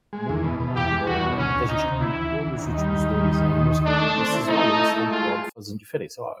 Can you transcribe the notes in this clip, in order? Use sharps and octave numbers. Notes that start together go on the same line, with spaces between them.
G#3
E2
B2
B2
E2 G4
G#3
E2 F#4
B2
D2 C#4
D2
D2 D#4
C3
D2 E4
E3
E3
D2
D#2 D#4
G3
D#2
G3
D#3
D#2
D#3
D#3
A3 D4
A3
C4
E4
A3 D#4
A3
E4
A3
G#3 F4
G#3